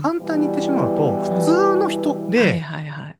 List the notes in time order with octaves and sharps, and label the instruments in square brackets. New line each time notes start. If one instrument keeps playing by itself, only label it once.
[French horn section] B2 E3 G3